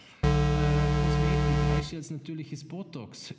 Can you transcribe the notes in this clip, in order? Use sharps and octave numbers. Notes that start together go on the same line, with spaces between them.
B1 D3